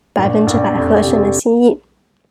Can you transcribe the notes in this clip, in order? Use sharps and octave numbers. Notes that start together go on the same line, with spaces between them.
A#1
A#1
F1
C3